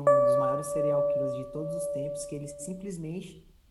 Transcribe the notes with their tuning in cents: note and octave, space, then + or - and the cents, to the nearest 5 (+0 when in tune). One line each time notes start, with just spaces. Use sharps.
D5 -30